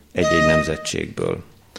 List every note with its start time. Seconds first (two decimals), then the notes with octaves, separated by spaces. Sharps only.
0.22 D#5